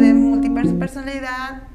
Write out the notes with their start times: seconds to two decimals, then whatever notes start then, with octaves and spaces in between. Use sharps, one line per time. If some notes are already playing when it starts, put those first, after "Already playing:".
Already playing: A#3 C#4
0.64 F3